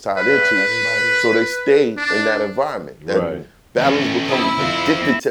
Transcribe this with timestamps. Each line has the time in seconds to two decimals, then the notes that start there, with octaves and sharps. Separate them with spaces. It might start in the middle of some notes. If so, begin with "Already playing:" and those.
0.18 B4
1.97 D4
3.79 A3 C#4
4.28 E4
4.59 C4 F4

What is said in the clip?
tied Nah, into. that is true. So they stay in that environment. That Right. battlers become addicted to